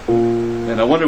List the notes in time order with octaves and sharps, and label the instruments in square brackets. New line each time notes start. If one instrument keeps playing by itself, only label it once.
[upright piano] A#2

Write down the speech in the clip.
And I wonder